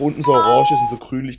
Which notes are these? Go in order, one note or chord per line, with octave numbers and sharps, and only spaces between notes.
B5
E6
G#5